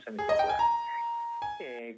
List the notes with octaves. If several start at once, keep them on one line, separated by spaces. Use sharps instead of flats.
G#4
D#5
G5
G#5
A#5
G#5